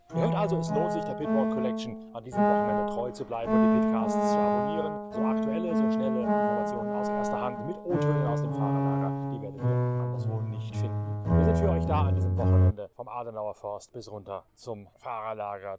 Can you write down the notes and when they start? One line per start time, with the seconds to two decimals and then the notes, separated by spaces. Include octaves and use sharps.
0.12 E3
0.68 G#3
1.23 A3
2.34 G#3
3.46 A3
4.02 G#3
5.13 A3
5.69 A3
6.24 G#3
6.81 G#3
7.92 D3
8.48 C#3
9.59 B2
10.15 A2
10.71 G#2
11.26 E2
11.83 F#2
12.38 F#2